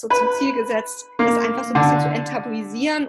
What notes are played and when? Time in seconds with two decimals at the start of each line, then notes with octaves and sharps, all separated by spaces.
0.10 B4
1.19 A#3
1.75 D3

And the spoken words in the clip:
so zum Ziel gesetzt, das einfach so ein bisschen zu enttabuisieren